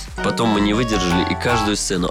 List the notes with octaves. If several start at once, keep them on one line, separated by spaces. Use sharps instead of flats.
F#3 A#4 D#5 F#5 A#5
E4
C#5 D#5
A1 F#4
F2 E4 G4 F#5 A5
E4 A4 C#5 G5 G#5